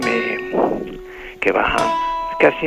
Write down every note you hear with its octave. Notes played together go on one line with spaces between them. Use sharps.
F#4
E4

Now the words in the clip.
me que baja casi